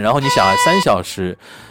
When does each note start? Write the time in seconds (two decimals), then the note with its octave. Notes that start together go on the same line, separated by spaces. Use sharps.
0.22 B4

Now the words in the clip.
然后你想啊，三小时